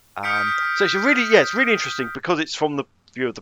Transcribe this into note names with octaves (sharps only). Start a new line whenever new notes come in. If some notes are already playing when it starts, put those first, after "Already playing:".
D#6 F6 G6 B6 C#7 D7